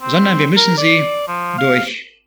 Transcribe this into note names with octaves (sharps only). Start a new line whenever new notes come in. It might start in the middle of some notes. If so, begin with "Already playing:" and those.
C4
A#4
D5
F3
F5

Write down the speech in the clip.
sondern wir müssen sie durch